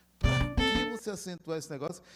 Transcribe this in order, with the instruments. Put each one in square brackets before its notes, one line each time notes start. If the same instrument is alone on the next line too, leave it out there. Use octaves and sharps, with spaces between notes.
[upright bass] C3 [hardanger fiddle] D5
[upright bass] D4
[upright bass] C4 [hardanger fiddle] A4
[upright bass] D4